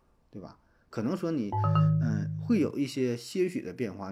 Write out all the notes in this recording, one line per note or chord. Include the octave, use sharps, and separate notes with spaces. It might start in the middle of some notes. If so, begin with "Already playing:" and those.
G#2
D#3
D#3